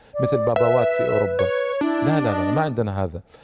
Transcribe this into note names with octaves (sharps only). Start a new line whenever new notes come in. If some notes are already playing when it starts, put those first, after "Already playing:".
D5
B4 E5
C#5
D4 E4
D#5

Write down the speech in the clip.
مثل باباوات في أوروبا. لا لا لا ما عندنا هذا.